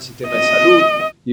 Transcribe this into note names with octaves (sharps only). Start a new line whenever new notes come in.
D#5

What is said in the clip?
sistema de salud, y